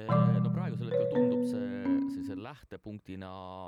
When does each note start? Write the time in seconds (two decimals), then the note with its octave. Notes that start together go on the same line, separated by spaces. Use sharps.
0.09 B2 E3 G3 D5 D6
0.91 B4 C#5
1.15 B3 B4
1.85 C#4